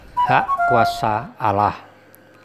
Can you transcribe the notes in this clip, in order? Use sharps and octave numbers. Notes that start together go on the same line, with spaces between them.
B5
F#5
G5
C#6
F5